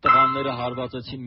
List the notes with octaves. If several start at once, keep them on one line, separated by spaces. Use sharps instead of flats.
C6 E6